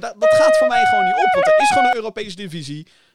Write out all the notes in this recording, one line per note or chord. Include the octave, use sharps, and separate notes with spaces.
D#5
F#5
G#5
F#5
C#5
F#5
D#5
G#5
F#5